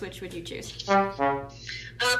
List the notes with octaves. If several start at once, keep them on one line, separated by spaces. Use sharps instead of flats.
G3
C#3